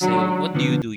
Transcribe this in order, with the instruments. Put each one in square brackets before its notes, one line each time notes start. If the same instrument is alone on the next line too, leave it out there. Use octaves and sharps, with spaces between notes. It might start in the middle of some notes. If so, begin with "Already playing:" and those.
Already playing: [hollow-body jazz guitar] D#3 G#3 D4 [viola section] F#3
[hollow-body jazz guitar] D3 F3 B3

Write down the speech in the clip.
sa'yo, what do you do?